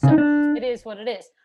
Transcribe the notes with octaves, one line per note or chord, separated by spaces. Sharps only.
C#3
D#4
D4